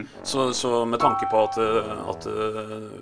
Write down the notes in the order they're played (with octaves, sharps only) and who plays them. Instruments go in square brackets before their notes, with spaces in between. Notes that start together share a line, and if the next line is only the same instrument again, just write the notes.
[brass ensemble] F#1 G#2
[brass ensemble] G5 [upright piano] C#6 E6
[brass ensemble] E2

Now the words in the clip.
Så, så med tanke på at, eh, at eh,